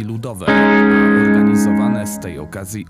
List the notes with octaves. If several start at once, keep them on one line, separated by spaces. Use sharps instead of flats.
G#3 C#4 D#4